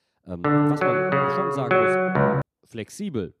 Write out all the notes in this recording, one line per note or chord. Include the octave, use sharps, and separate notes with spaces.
D3
F#3
C#3
F#3
C#2